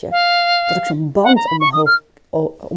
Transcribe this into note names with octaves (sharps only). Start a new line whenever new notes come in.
F5
F#5
A#5
B5
C#6
D#6
F6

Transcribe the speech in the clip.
je, dat ik zo'n band om mijn, om